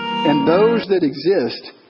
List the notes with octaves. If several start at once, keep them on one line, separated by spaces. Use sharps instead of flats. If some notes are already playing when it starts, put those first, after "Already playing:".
Already playing: E3 G3 A#3 A#4
F3 C#4 E4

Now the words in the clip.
and those that exist